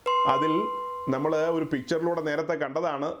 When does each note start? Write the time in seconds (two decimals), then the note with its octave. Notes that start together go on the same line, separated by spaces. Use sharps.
0.06 B4 C6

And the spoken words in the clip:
അതിൽ നമ്മൾ ഒരു പിക്ചറിലൂടെ നേരത്തെ കണ്ടതാണ്.